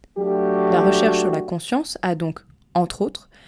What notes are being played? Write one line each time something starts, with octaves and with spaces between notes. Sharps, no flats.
F#3 A3 D4 F#4 G4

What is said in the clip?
La recherche sur la conscience a donc, entre autres,